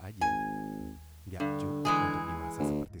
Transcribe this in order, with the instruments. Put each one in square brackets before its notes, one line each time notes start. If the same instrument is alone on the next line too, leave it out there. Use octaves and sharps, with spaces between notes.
[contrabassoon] G#1 [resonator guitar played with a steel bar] G#5
[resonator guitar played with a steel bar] G2 [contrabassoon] D3
[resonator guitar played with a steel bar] E3 G#3 G#4
[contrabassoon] D2